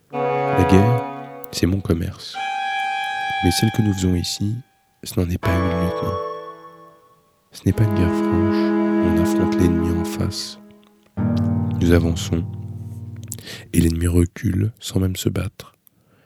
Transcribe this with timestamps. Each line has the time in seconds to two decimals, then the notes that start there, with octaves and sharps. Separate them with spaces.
0.13 C#3 B3
2.34 G5 G#5
5.43 E3 E4 A4 B4 D5 C#6
7.73 G#3 E4
11.17 G2 A#2 D3 D#3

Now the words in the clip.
La guerre, c'est mon commerce. Mais celle que nous faisons ici, ce n'en est pas une, lieutenant. Ce n'est pas une guerre franche où on affronte l'ennemi en face. Nous avançons, et l'ennemi recule sans même se battre.